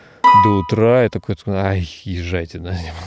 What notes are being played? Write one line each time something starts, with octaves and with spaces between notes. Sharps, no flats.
B5 D#6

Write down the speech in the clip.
до утра, и такой, ай, езжайте, да.